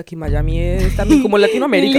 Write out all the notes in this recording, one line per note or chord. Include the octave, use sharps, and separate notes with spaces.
F1 F2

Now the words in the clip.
aquí Miami es también como Latinoamérica.